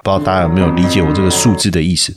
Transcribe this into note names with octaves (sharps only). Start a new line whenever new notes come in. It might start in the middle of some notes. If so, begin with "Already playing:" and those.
D3
F#3
F2
F2
D3
F#3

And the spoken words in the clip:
不知道大家有没有理解我这个数字的意思？